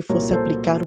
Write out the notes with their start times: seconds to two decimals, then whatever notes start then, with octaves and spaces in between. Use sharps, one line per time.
0.09 C2 A#2 F#3 A#4 C#5
0.33 A4 C5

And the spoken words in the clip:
fosse aplicar o